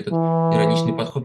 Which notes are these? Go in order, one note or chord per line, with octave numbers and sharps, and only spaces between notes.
E3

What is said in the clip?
этот ироничный подход